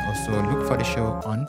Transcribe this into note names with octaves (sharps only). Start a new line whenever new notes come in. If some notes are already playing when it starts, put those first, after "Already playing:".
Already playing: G#5
C#3
G#3
C#4
F3
F3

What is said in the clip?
also look for the show on